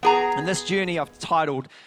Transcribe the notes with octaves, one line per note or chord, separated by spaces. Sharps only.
B3 G#4 A#5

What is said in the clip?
And this journey I've titled,